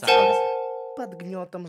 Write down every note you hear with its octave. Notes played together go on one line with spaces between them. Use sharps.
A#4 C5 F#5 G#5 A5